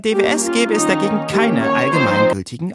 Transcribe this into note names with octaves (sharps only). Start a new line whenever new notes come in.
G3 A#3 C#4 G4
F4
D#3 A#3 C#4 D#4
D#3 A#3 C#4 G4
C#5
F3 C4 D#4 C5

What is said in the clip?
DWS gäbe es dagegen keine allgemeingültigen